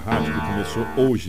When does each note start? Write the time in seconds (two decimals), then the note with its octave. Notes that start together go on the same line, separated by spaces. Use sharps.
0.11 D#2 A3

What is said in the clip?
rádio, que começou hoje